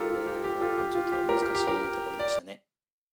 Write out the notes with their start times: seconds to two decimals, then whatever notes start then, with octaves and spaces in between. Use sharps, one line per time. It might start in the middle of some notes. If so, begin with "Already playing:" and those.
Already playing: F4 G4 A4 A#4
0.10 F4
0.27 G4
0.44 G4
0.61 F4 A4
0.78 G4
0.95 F4
1.12 G4
1.29 G4 A#4
1.42 G4
1.55 G4
1.67 G4 A#4
2.19 D5